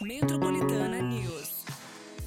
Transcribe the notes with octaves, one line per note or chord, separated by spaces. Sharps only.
C#3
F#3
C#3
F#3
B2